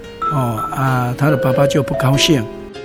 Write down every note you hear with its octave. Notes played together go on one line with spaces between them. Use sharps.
E6
E6
C5
C#5
E5
F4